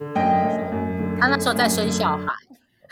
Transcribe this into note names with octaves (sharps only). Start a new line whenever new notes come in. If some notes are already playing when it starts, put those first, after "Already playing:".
Already playing: D3
F#2 D#5 G5
F#2
F#2
D3
A3
F#2
D3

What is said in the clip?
你说他那时候在生小孩，